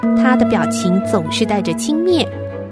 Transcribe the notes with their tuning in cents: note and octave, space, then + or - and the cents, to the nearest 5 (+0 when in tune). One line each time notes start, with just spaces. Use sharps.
A#3 -25